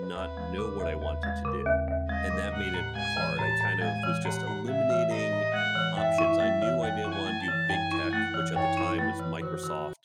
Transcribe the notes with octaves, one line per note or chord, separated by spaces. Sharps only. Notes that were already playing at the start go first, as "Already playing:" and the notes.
Already playing: B4
D#2
G#3
C#3
D#2
D#2
G#3
C#3
D#2
D#2
G#3 D#5
C#3
A2 F#5
A2
G#3 G#5
E3
A2 A5
A2
G#3 G#5
E3
A2 F#5
A2
G#3 E5
E3
A2 D#5
A2
G#3 F#5
E3
F#2 E5
E4
A3
E3
F#2 F#5
E4
G#5
A3
A5
E3
F#2 G#5
E4
A3 F#5
E3
F#2 C#5
E4
A3 B4
E3
D#3 F#4
D#3